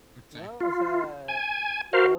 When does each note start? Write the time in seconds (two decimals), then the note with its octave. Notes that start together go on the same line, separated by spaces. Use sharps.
0.60 F4
1.28 G#5
1.93 F#4 A#4 C5 F5